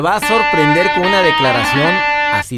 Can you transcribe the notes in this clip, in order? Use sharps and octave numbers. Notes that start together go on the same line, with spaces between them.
D4
D#4
D#4
C4
C#4
D4
C#4
D4